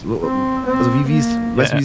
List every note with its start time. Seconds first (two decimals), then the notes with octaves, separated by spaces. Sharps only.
0.24 C4
0.66 C4
1.08 A#3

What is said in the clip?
so- Also wie, wie ist, weißt du, Ja.